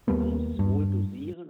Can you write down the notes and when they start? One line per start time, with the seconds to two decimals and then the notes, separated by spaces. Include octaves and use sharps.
0.08 D#2 G3 A#3 B3
0.59 G2